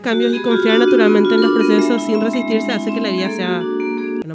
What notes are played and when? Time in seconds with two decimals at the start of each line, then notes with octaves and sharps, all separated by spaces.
0.12 F#4
0.23 G4
0.33 B3 G#4
0.46 F#4
0.51 F4 G4
0.69 D4 F#4
0.88 B3
1.06 B3
1.25 F4
1.38 A#4
1.42 D4 A4
1.60 B3 A#4
1.79 G#3 E5
1.98 E4
2.15 C4 E5
2.34 G#3
2.52 G#3
2.70 E4
2.89 C4
3.07 G#3
3.18 G#4
3.25 A#3 A4
3.43 F#4
3.61 D4
3.80 A#3
3.98 A#3 G#4